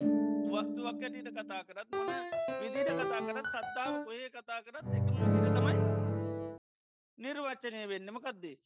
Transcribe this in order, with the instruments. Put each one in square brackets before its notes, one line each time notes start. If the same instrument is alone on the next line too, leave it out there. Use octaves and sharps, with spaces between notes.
[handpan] G#3 A3 D4 D5
[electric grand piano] G4
F4
E5
C4
C#5
E3
G4
A3
F#6
F#5
D4
[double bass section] G2 B2
G#2 D3 E3 F3 G#3 A3
E3